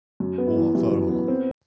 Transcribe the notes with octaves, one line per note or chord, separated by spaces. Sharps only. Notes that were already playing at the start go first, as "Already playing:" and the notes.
F#2
B3
E4
E3
F#2 E4 G4
F#2
B3
C4